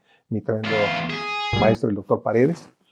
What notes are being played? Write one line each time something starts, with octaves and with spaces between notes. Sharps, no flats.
E2 F4
G#4
A#2 G3